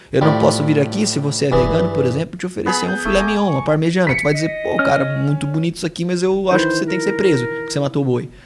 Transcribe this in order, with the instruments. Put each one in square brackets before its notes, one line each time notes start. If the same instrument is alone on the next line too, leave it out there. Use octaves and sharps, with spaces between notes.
[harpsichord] A2 F3 G3
G2 E3 G#4
[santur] B3 G#4 A#5 [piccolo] B5
[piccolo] G6
[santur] A3
G#5 A#5 D6
[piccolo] C#6
[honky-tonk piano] B6 C#7
[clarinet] D#5
[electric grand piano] C#4 [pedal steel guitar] F6
[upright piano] D#3 E3 B4 [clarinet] C5
[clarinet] A#4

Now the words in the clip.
Eu não posso vir aqui, se você é vegano, por exemplo, te oferecer um filé mignon, uma parmegiana. Tu vai dizer, pô, cara, muito bonito isso aqui, mas eu acho que você tem que ser preso, porque você matou o boi,